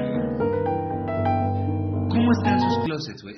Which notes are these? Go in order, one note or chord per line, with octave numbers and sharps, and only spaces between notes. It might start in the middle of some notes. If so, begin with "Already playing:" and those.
Already playing: C#3 G#3 B3 D#5
D#2
G2 A#4
B4
E3 G5
G1 G5
E5
G1
G5
G2
D#3
G1
G1
B2 G#5
A#5
A#3